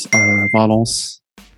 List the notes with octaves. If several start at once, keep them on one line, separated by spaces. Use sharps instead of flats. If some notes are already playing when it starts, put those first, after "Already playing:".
C7